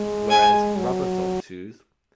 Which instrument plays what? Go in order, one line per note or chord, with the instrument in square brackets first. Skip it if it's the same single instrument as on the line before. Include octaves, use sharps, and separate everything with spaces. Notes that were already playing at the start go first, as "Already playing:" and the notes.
Already playing: [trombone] G#3
[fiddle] G#5
[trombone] F#3